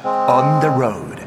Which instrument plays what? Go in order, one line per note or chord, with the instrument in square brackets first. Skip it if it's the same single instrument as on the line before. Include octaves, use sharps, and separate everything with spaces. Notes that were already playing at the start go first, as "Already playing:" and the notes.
[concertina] G#3 C4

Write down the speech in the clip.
on the road.